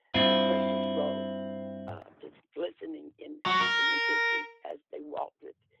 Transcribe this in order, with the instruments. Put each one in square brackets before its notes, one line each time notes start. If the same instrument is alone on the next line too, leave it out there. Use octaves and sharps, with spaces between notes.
[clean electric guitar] G2 C4 E4 F4
[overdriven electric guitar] F#3
A#4